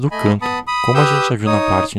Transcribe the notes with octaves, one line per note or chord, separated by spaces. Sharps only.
A3 D#5 G#5 B5
B3 A5 B5 D#6
B5 D#6
G4 B4 D#6 E6 G6
D#4 C#5 D#6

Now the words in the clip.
do canto, como a gente já viu na parte